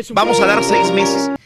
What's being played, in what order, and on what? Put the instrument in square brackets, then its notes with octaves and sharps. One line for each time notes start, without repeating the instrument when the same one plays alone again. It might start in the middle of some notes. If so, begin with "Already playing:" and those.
[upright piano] F4 [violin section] A#4
[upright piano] C#4
C3
[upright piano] G3 [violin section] A#4
[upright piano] F4
C#4
C#4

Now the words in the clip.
Vamos a dar seis meses